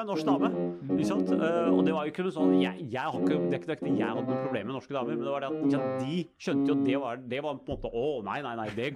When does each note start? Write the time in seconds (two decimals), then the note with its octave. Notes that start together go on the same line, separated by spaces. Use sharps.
0.14 D#3
0.26 C#3
0.39 F#2
0.52 F2
0.89 F#2
1.01 G#2
1.14 F#2
1.27 F#2
1.35 G#2
1.44 A#2
1.55 A#2
1.64 F#2
2.39 F#2
3.13 F2
3.22 F#2
3.29 F2
3.81 F2
3.89 F#2
3.95 G#2
4.01 A#2
4.14 C3
4.27 C3
5.01 A#2
5.49 D#3
5.62 C#3
5.77 C3
6.51 C#3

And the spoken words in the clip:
meg en norsk dame. Ikke sant? Eh, og det var jo ikke noe sånn jeg, jeg har ikke, Det er ikke at jeg hadde noe problem med norske damer, men det var det at sant, de skjønte jo at det var, det var på en måte Å, nei, nei, nei, det